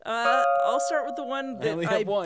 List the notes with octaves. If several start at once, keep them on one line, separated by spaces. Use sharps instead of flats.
C#5 F5 D#6 G6